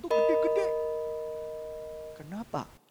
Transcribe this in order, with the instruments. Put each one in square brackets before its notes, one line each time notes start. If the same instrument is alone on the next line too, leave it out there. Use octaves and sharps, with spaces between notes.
[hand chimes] A#4 D#5 B5